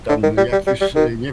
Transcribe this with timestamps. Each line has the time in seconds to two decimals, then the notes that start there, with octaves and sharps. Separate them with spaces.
0.09 D3
0.23 D#3
0.37 G3
0.52 G3
0.67 G3
0.81 G3
0.95 D#3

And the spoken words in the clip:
tam, jak już, e, nie